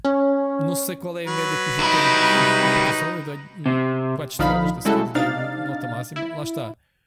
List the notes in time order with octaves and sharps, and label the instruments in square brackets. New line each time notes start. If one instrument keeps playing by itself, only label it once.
[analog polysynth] C#4
[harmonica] F#3 B4
[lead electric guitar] C2 G3 [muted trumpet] D#4
[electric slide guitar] C3
[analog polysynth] A#1 D3 F3 D#4 F5 B5
C#3 G3 G#3 E4 F#4 A4
C3 D4 D#4 F5 A6
E4